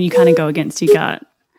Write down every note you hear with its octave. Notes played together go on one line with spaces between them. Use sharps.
B4
G#4